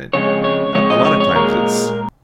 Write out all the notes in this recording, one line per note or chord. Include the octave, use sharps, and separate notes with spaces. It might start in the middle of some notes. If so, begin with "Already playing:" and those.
F2 C#3 G#3 C#5
C#5
F2 C#3 G#3 C#5
D#5
C#5
C#5
A#2 G#3 A#4